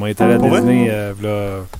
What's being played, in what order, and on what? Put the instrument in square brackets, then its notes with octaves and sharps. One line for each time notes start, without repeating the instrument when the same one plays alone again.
[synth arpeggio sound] G3 B3 F4